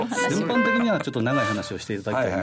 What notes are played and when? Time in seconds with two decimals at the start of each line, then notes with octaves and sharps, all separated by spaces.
0.16 B4
0.54 C5
1.30 D5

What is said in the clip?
全般的にはちょっと長い話をしていただきたいなと。